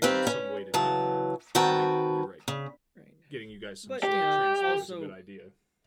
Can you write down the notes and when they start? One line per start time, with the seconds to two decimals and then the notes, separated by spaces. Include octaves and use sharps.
0.02 D#3 C4 G4 B4 F5
0.27 C#4
0.74 C#3 E3 F#3 A5
1.55 D#3 C4 F#4 B4 G5 A5
2.48 C#3
4.03 G4